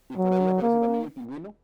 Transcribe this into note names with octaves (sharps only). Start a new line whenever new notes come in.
F#3
A#3